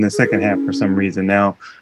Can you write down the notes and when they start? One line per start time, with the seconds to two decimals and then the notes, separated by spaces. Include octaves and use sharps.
0.13 G#4
0.22 A#4
0.31 E4
0.40 C#4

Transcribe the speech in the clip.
the second half for some reason. Now,